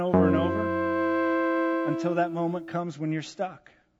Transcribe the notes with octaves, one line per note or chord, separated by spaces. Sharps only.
F#2 E4 C5